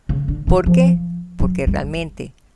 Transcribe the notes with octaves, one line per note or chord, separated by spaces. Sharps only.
C#3
D3
E3
F3
F#3
G3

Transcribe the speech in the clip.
¿Por qué? Porque realmente